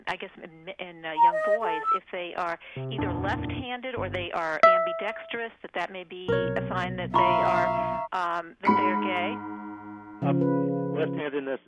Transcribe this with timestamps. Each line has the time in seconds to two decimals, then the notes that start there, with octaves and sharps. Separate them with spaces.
1.17 A#5
1.32 D#5
1.61 A4
1.83 E6
2.76 C3
2.98 F#1 E2 A#2 D4
3.97 G1
4.63 E5
6.28 B1 C3 A#4 C#5
7.14 F4 E5 F5 A#5 B5 C#6
8.65 G#2 B5 C#7
10.22 C#3 F3
10.41 B4